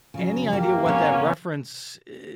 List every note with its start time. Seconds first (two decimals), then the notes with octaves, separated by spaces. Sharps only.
0.14 C#3 F#3
0.53 A#3 G4
0.86 C#3 B3 C#4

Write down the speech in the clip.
Any idea what that reference uh,